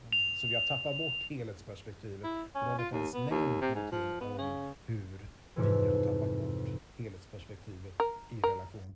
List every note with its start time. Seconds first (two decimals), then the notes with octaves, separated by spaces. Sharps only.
0.13 F7
2.23 E4
2.55 C#4
2.78 F4
2.93 D#2
3.14 B3
3.30 D#2
3.61 C3
3.75 G#2
3.92 F3
4.21 B3
4.38 C#3
5.56 F2 G#2 C3 E3
8.00 A#4
8.44 A#4